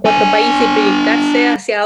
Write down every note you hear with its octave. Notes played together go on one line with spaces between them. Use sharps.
D4 G#5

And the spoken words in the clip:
cuatro países y proyectarse hacia